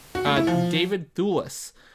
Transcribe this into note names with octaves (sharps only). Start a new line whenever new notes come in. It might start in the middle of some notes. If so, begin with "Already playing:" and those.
F#4
A3
E4
F3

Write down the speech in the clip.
Uh, David Thewlis.